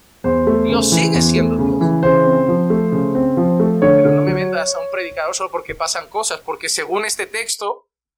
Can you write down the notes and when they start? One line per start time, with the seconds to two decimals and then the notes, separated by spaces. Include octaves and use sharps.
0.24 E2 C5
0.47 A3
0.69 C#3
0.92 E3
1.14 E2
1.36 A3
1.59 C#3
1.81 E3
2.03 C#3 C5
2.25 C4
2.48 F3
2.70 A3
2.92 C#3
3.15 C4
3.37 F3
3.60 A3
3.82 D3 C#5
4.05 D3
4.27 F#3